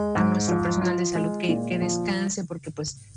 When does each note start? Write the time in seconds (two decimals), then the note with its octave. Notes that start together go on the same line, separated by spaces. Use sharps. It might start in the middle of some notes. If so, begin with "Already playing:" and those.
Already playing: G#3
0.15 G#2
0.48 F3
0.81 F4
1.15 G#3
1.49 A#2
1.82 F3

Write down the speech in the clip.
a nuestro personal de salud que, que descanse porque pues